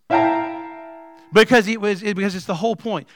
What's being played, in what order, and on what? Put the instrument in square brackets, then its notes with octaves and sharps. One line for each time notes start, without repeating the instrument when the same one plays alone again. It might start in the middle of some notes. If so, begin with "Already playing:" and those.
[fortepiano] E4 E5 F5 G5 A5 A#5